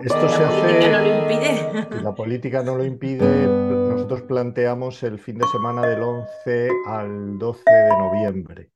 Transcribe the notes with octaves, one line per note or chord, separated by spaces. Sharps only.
D#3 B3 G#4 A4 D5 D#5
G2 B3
C#6
D#5
F#4
E5
B5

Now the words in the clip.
Esto ¿La política no lo impide? Si la política no lo impide, nosotros planteamos el fin de semana del 11 al 12 de noviembre.